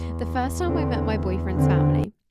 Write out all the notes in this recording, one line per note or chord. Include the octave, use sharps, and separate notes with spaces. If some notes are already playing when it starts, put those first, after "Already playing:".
Already playing: E2
D3 C4
D3 C4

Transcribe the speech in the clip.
The first time I met my boyfriend's family.